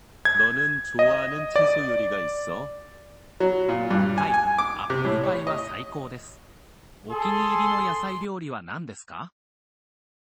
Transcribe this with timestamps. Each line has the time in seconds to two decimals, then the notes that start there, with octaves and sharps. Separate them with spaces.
0.25 G#6
0.99 D#5
1.56 D5
3.40 F#3
3.69 A#2
3.91 G2
4.18 G#5
4.34 G#5
4.58 D6
4.90 C3
5.05 A2
5.24 C#5
5.47 D#5
7.11 G#4 A4 C6